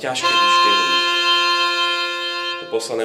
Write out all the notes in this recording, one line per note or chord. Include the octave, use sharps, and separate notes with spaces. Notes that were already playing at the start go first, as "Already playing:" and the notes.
F4 C5